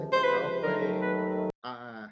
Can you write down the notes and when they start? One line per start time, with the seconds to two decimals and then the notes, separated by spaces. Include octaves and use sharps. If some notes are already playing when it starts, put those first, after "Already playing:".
Already playing: C#2 C3 F3
0.13 C5
0.24 B4
0.63 D#2 D#3 F#3 A3 A#4
1.01 B4